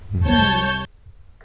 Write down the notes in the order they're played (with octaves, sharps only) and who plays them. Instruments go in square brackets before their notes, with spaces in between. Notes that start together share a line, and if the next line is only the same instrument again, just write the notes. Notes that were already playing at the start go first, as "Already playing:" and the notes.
[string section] C2 C#5 A5 G6